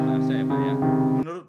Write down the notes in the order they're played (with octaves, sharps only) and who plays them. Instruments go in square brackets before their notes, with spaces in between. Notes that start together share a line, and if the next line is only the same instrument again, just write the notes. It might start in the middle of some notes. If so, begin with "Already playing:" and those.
Already playing: [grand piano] C3 D#3
C#3
C3 D#3